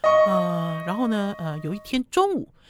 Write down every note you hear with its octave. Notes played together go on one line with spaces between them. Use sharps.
D#5 C#6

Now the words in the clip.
呃，然后呢，呃，有一天中午